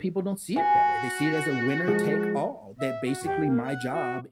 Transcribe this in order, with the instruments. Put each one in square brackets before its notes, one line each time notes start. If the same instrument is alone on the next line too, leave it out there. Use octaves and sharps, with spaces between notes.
[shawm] F#4 [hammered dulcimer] G#5
[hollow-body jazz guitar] F3 G#3
[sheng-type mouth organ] E5
F#4
G4
A#3
F#5
F#4